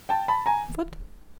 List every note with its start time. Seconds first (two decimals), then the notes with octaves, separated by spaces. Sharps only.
0.09 G5 A5
0.28 A5 B5
0.46 G#5 A#5